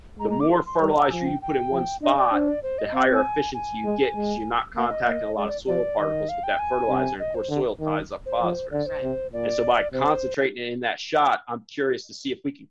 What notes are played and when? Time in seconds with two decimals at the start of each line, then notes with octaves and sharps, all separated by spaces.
0.19 G#3 A#5
0.30 A#5
0.40 D6
0.51 C6
0.66 C6
0.80 G3 A#5
0.96 A#5
1.11 F3 G#5
1.26 G5
1.42 G5
1.72 F3
2.02 D4 D#5
2.17 D5
2.32 D4 C5
2.48 D5
2.63 C5
2.78 D#5
2.93 C4 F5
3.14 G#5
3.54 G#5
3.84 G#3
4.15 G#3
4.76 A#3 F5
4.91 D#5
5.07 A#3
5.37 G#3 D5
5.48 D5
5.68 F3 D5
5.98 D#3 D#5
6.29 F5
6.43 G5
6.59 G#5
6.89 C3
7.20 D#5
7.35 C5
7.49 D3
7.80 D#3
8.26 C5
8.42 F3
8.71 D3 D5
8.86 C5
9.03 C3
9.33 A#2 D5
9.93 C3 C5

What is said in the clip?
the more fertilizer you put in one spot the higher efficiency you get because you're not contacting a lot of soil particles with that fertilizer. And of course soil ties up phosphorus. Right. And so by concentrating it in that shot i'm curious to see if we can